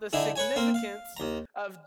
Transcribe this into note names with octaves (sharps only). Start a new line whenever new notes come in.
D3 D#4 E4 G#4
B4 C#5 G#5
A#3 C4 A#4
F5
D#2 A#5